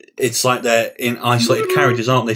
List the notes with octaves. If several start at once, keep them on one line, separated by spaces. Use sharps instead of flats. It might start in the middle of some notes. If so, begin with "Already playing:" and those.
A#3
F4
A4
F#4